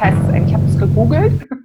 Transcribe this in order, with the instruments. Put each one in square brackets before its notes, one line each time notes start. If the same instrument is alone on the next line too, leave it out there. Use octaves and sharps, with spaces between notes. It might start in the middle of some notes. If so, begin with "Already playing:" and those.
[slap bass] F#1 G#2 E3